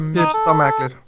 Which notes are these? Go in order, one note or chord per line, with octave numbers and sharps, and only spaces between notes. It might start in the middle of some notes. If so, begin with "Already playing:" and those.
D#4
A4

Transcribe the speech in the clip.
det er så mærkeligt.